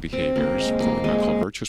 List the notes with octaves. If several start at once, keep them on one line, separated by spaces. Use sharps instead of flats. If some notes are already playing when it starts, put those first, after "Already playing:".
C4
A#3
G#3
A#3
G#3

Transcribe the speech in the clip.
behaviors, what we might call virtuous